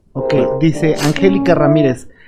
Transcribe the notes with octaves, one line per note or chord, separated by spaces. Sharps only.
C4 E4 G4 G#4 A#4 C5
D3 D#3 G3 A3 A#3 D4
A#2 C#4
E4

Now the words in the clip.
Ok, Bueno. dice Angélica Ramírez,